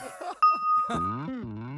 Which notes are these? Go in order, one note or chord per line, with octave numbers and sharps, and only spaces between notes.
D#6